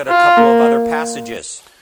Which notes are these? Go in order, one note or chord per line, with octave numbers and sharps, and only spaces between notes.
F4
A#3